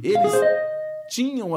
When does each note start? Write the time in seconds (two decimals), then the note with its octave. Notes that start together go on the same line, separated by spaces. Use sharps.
0.15 F5
0.24 G#4
0.33 C5
0.42 D#5